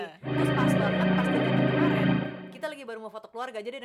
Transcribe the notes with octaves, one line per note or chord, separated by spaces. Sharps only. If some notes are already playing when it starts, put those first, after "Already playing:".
D#2 C3 F#3 D4 D#5 G6